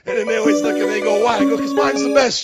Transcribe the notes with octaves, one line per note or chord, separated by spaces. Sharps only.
B4
D5
D4
F#4
B4
D5
D5
C#4
C#4
G#4
D5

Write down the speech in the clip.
And then they always look and they go, "Why?" I go, "Because mine's the best